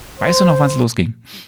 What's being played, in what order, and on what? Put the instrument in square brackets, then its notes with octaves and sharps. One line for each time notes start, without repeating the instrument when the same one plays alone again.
[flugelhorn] C5